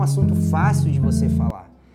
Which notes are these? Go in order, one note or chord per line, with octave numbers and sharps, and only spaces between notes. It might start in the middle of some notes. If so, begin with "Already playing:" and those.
Already playing: C#3
F#2 E3 G#3
C#3
E2 F#3 A3